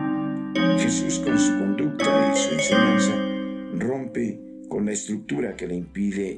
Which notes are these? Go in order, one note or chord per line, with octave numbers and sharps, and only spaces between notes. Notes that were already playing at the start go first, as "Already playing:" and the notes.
Already playing: D3 G3 C4 D#4
F3 G#3 C4 D#4 C#5
G3 B3 D4
G#3 C#4 E4 C#5
C5
C#5
G3 C4 D#4 C5